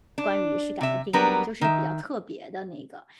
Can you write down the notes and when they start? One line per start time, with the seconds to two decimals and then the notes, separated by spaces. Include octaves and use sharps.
0.18 D4
0.81 C3 E5
1.13 F#3 G3 B3 D4 A#4 B4
1.61 D#3 E5